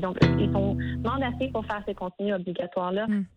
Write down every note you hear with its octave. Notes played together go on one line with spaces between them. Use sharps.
E2 C3 E3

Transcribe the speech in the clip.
Donc, ils sont mandatés pour faire ces contenus obligatoires-là hmm.